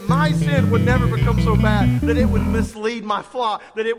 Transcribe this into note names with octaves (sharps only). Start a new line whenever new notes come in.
A1 E3
D3
D3
G2
B2 E3
B1
E3
B2
D3
B1
B1 E3
B1
A3
B1
B3
B2
E2 D4
E1 A3
G3
E1
G3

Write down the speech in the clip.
my sin would never become so bad that it would mislead my flock, that it